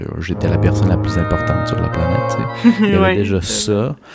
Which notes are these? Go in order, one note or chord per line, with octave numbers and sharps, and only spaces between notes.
D#2 G#2
D#4 A#4
A#2
C#4 C5 G6
B5